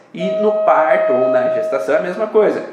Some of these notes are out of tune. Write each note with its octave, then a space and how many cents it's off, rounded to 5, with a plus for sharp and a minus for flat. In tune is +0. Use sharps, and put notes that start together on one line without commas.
D#5 +30